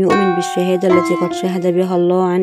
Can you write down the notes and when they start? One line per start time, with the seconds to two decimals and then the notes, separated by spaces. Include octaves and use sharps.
0.10 F#4 G5
0.90 E4 C6 C7
1.31 F4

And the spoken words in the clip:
يؤمن بالشهادة التي قد شهد بها الله عن